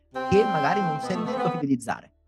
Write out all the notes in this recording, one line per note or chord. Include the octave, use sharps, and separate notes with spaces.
C3 C4
G3
C3
E3 A3
B2 B3
A3
A3 B3
C4
B3